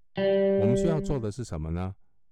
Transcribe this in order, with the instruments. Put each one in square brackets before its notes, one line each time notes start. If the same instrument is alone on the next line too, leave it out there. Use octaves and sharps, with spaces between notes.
[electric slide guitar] G3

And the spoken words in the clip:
我们需要做的是什么呢？